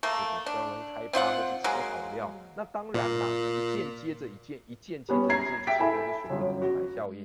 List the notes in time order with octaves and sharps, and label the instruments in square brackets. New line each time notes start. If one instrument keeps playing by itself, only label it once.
[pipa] A3 A#3
D4
C4 F4 D5 F#5
F#3 G#3 A#3
[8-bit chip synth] A#2
[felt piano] G3 B3 C#4
A#5 G#6 C7
E5 G5 B6 D7
E4 A4 E5 G#5 B5
G1 F#2
F#4